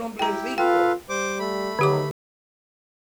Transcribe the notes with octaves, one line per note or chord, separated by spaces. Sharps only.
E4 G4 G5 A#5
F4 A4 B4 F5 G5
G3 C5 D6
A3 B5
D3 D#3 F#3 G4 D6